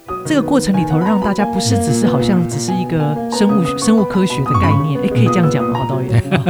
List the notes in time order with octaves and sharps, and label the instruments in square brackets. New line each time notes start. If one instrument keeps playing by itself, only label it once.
[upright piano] F#3 D#6
D#3
B3
B3
D#3 G#5
B3 F#5
B5
B3 A#5
F#3 B5
A#3 G#5
A#3
A#3
A#2
B3
A#2
A#2
A#2
B2 G#5
B2
A#3 G#5
A#3
B3 A#5
C#3 D#6
B3 D#6
B3 C#6
B3 B5
B3 B5
B2 B5
B2 D#6
C#6
C#3 B5
C#6
C#3
B3
G#3
A#2 D#6
B3 E6
A#2 D#6
A#2 A#5
F#3
F#3
C#3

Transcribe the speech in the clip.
这个过程里头，让大家不是只是好像只是一个生物生物科学的概念，哎、嗯，可以这样讲吗？好，导演。